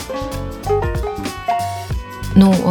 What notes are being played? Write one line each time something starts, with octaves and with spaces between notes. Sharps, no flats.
C#4 C5
G#4 G5
F4 A#4 D#5 A#5
G#4 G5
F5 A#5